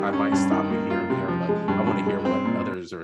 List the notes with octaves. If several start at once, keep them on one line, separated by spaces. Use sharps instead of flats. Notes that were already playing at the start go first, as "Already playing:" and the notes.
Already playing: D#3 G3
C#4
G2
D#3
A#3
F4
C3
F3
G#3
G2
G2
G#3
C4
A#2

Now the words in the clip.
I might stop it here or there, but I want to hear what others are